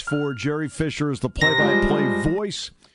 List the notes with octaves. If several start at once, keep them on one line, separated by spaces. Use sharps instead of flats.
F6
C3 A#6
F3 G3 G#3